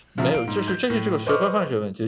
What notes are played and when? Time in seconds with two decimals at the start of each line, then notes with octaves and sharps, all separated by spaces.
0.18 C#3 F3 F#4 E5 A#5
0.31 F5 D7
0.47 G#2
0.68 G6
0.90 A2
1.26 B4 C5 D#5 C#6 D6 F6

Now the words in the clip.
没有，就是这是这个学科范学问题。